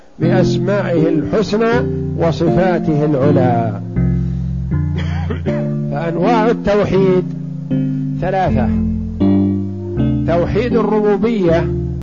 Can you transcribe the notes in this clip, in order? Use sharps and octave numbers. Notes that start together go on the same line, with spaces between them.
C3 F3 A3 D4 F4
F3 D4 G4
F2 D3 F3 C4 G4
F3 A3 F4 D5 F5
A2 F3 C4 F4
C2 C3 F3
F2 D3 F3
D3 A3 F4 D5
F3 C4 F4
D3 F3 C4
D3 G3 C4
G1 F2 F3 A3
G2 G3 D4 F4
D2 C3 A3 D4
F3 A3 C4 G4
D2 C3 F3 D4 F4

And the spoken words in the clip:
بأسمائه الحسنى وصفاته العلى. فأنواع التوحيد ثلاثة. توحيد الربوبية